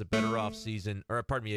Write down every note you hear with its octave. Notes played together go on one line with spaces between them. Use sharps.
A3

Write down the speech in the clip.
a better off season, or pardon me,